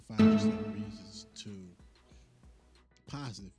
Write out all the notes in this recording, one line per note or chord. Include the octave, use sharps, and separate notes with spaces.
G#2 A3 E6